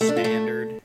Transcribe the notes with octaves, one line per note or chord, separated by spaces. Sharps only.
A3
D4
F4
A3